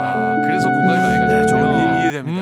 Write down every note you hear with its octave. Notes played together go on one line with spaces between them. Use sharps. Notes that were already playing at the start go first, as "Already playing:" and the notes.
Already playing: C3 F#5
A3
D4
C3
F#3
D2
A3
C3
E3 F#5